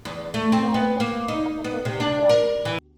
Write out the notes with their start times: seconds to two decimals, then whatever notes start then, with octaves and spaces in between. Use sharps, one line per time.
0.05 E2
0.34 A3
0.52 C4
0.74 B3
1.00 A#3
1.28 D#4
1.64 B3
1.85 C3
2.00 D4
2.29 A#4
2.65 E3